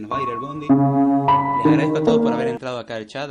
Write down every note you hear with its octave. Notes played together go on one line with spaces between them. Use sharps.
C#6
C#3
B5
D#3
A#3